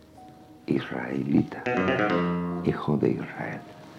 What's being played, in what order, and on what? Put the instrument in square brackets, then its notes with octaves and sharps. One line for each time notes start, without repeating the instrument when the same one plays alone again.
[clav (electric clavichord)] B2
F#2
C3
G#2
F2